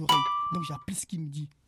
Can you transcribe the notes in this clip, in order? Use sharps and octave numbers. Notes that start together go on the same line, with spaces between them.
B5 D6